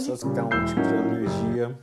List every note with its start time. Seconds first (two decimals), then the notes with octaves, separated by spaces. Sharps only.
0.22 A#2 C#3 G3
0.51 E1 E4 E6 G6 C7
0.77 A2 F#3 A#3 C#4 D#4
1.22 F#1 G4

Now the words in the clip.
Pessoas que têm algum tipo de alergia.